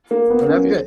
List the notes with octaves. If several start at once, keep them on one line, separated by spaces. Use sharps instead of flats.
A#3
B3
C#4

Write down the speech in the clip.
Oh, that's good.